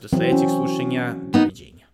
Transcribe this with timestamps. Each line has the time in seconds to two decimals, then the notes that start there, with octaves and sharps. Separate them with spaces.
0.13 E3 F#3 C4
0.33 C#4
1.34 B3 D#4